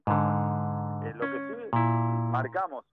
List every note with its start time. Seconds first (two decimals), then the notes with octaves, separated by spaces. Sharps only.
0.07 G#2 D3
1.22 C#4
1.73 A#2 E4